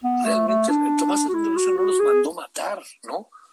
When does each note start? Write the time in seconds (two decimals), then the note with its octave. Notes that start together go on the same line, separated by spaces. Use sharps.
0.04 B3
0.25 A3
0.48 A3
0.69 D4
1.28 F#4
1.34 E4
1.56 F#4
1.78 F#4
2.00 G#4